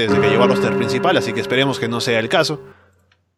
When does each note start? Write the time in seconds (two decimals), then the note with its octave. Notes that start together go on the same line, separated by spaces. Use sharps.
0.08 G2 C#3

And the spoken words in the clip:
desde que llegó al roster principal, así que esperemos que no sea el caso.